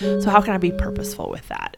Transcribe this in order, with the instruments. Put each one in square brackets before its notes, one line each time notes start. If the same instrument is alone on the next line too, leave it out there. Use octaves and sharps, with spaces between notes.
[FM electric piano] G3 G#4 C#5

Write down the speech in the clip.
So how can I be purposeful with that?